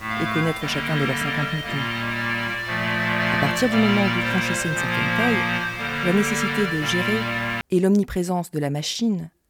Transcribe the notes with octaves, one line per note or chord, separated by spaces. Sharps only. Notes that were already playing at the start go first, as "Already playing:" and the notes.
Already playing: A2 A3
F5
D3 G3 A#3 D#5
A#2 G3 A#3
D5
A#2 F3 A3
D5
A#2 G3 A#3
C5
A#2 F3 A#3
D3 G3 A#3
D5
A#2 G3 A#3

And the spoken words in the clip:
et connaître chacun de leurs cinquante moutons. À partir du moment où vous franchissez une certaine taille, la nécessité de gérer et l'omniprésence de la machine